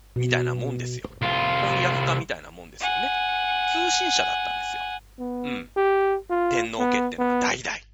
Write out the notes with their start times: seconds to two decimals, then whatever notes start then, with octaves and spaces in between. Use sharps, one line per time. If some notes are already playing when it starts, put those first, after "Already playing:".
0.16 B2
1.22 C2 F4
2.80 F#5 G#5
5.19 B3
5.76 G4
6.30 F4
6.79 B3
7.18 B3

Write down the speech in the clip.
みたいなもんですよ。翻訳家みたいなもんですよね。通信者だったんですよ。うん。天皇家ってのは代々。